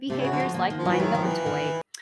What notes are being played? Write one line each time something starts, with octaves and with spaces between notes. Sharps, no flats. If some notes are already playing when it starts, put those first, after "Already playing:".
C3 A3
C#3 F#4
D3
F3
A#3
D#3
F3
E3 F#3
D#3 A3
F3
E3
F3
D#3